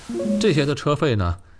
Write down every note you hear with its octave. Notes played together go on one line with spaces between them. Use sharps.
A#3
F4
C#5
G#3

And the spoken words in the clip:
这些的车费呢